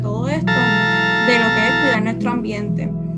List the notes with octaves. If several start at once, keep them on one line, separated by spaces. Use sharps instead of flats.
A4 F5 A5 A#5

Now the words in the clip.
todo esto, de lo que es cuidar nuestro ambiente.